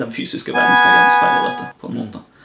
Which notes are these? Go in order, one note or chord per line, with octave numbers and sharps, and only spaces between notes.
B3 G#5